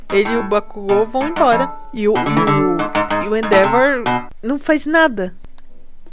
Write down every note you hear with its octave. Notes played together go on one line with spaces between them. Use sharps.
G#2
A2
B2
A2
G#2
F2
B2
D3
E3
D3
G#2
G#2
G#2
G#2
A2
C3
B2